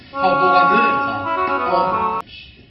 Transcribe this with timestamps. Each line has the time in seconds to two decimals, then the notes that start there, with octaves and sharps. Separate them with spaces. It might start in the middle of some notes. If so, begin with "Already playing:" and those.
0.15 C#4
1.25 E4
1.37 F#4
1.48 C#4
1.58 B3
1.69 F#3
1.92 A3